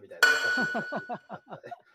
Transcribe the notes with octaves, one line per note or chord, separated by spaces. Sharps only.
F#6